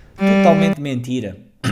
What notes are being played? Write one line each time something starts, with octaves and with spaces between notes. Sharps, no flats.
G3